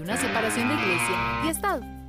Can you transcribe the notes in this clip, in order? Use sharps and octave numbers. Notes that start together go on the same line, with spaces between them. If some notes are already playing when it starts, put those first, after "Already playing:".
F2
F#2
G2
G#2
A2
A#2
B2
A#2